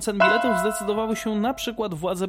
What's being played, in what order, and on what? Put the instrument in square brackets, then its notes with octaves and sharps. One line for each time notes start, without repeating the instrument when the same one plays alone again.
[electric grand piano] E5 F5 B5 C6 F#6 E7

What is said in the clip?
cen biletów zdecydowały się na przykład władze